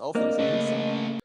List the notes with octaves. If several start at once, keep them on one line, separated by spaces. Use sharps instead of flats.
A#3 C4 D4 D5 D#5
C#3 A3 B4